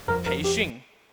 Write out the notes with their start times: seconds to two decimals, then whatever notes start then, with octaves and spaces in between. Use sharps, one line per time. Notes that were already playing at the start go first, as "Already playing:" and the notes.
0.08 F2 F3 A#4
0.26 A#4
0.44 G4